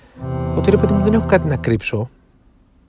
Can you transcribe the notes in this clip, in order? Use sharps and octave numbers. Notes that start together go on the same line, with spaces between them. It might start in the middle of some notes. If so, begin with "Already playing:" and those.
E2 C3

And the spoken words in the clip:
ότι ρε παιδί μου δεν έχω κάτι να κρύψω,